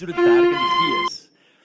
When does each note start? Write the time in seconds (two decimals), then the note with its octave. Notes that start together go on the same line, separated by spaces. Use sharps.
0.13 F4
0.55 C6